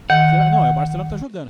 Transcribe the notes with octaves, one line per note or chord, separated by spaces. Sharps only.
D#3 F#5